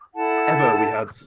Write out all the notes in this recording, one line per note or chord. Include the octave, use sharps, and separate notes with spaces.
E4 A4 F#5 A5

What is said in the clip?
ever. We had